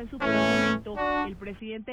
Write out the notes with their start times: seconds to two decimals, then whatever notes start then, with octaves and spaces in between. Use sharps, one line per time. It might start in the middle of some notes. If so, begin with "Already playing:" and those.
0.22 A2 E3 A3 C#4
0.96 D4 F#4